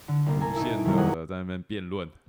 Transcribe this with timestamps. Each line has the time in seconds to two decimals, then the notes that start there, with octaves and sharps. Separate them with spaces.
0.08 D3
0.26 C2 A#3
0.40 A4 G#5 A#5
0.56 B2 D#4 E4
0.85 F#2 C3 D#3 G3 A#3
0.97 D#1 A#3 G#4 F#5 D#6